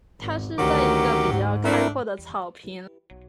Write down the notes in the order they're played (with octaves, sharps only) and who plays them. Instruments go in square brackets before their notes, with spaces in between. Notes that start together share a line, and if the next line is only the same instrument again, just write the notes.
[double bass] G#1
[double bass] D2 [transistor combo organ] D#3 A#4 D6 [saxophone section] F#3 C#4 G4
[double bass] G#2
[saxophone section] A3 D4 [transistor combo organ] C4 E4 A#4